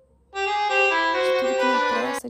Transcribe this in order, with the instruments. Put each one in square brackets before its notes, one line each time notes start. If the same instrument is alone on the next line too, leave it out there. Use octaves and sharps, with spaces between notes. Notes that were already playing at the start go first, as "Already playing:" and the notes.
[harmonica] G4
G#4
[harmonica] G4 [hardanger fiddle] C5
[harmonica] E4
[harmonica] F#4 [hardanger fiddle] C5
[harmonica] F#4
G4
[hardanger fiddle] B4
[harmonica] D4
C4
C#4